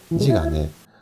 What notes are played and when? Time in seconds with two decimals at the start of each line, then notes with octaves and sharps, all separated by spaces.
0.11 E3
0.21 G#3
0.30 E4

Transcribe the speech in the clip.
字がね、